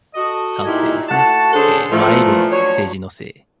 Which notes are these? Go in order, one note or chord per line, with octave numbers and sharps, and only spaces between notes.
F#4 A4 D#5
A#2 D#4 E4 G4 G#5
A3 F#4 F#5 A5
D3 C#4 G#4 A4 C5
A#2 E3 F3 A3
F#3 D4 C#5